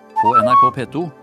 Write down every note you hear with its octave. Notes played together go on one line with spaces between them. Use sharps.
A5
A#5
E6
D#5
C#6